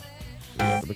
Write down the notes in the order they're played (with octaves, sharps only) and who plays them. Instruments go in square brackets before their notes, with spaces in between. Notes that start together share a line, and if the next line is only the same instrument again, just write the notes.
[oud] G#2 [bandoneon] G5